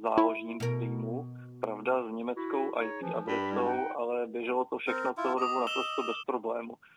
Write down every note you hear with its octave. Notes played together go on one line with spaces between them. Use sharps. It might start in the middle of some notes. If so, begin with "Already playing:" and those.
E4
B2 A#4
E4 F#4
D#4 G#4 C#5
E3 F3
G2 B5
G3 G#3 E4
D#4 F#5 G5
C4 A#4
E4 F4
D#5 D6 D#6
E6 E7 G7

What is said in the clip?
záložním streamu, pravda s německou IP adresou, ale běželo to všechno celou dobu naprosto bez problému.